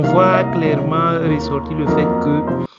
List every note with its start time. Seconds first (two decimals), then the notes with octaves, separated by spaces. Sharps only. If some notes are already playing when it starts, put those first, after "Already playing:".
0.03 C2 C3 D#3 A#3 F5
0.33 D#5
0.64 C#2 C3 F3 A3 C#5
0.72 D#5
0.79 C#5
1.25 D#2 D#3 A#3
1.86 F2 D#3 F#3 A#3 A#4
2.47 C3 F3 C5